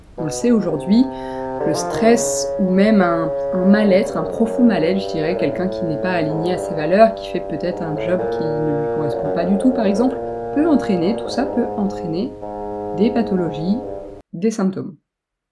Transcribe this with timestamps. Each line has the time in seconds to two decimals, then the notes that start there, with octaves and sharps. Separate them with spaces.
0.18 B2
0.42 B2
0.66 C3
1.60 D3
1.75 F3
1.91 D#3
2.07 C#3
3.86 D3
3.95 C#3
4.07 G2
4.19 F#2
4.31 F2
4.42 F#2
4.89 G2
5.26 A#2
5.36 A2
6.31 G#2
6.54 G2
7.71 G#2
7.96 A2
8.19 A#2
9.13 F#2
9.24 F#2
9.36 F2
9.49 F#2
9.60 F2
9.71 F#2
9.84 G2
9.95 A2
10.07 A#2
11.01 B2
11.12 A#2
11.25 G#2
11.37 G2
11.48 G#2
12.42 G#2
13.37 G#2
13.83 G2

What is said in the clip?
On le sait aujourd'hui, le stress ou même un, un mal-être, un profond mal-être, je dirais, quelqu'un qui n'est pas aligné à ses valeurs, qui fait peut-être un job qui ne lui correspond pas du tout par exemple, peut entraîner, tout ça peut entraîner des pathologies, des symptômes.